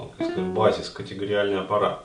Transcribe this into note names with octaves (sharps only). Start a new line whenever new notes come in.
E4
F4
F#3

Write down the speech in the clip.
как сказать, базис, категориальный аппарат.